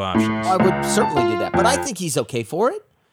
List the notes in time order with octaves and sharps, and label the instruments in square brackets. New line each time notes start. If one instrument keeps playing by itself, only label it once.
[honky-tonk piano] A2
C#2
A5
F4
F2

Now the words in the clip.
options. I would certainly do that. But I think he's okay for it.